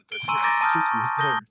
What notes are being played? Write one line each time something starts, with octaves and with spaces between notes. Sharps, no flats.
D7 G7
G#5 A#5 C6 C#6 E6 D#7
A#5 D6 A6 A#6 D7
A5 D#6 F6 G6
C#6
A5 D#6 G6 A#6 G7